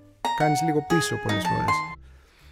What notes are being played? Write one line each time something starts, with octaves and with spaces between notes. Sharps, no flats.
A#5
F#5
G#4
D#4
A5
C6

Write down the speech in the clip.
κάνεις λίγο πίσω πολλές φορές.